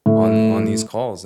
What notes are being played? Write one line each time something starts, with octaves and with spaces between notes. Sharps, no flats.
A2